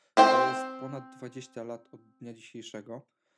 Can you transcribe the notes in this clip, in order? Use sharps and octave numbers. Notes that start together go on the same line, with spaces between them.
C4 C5 G5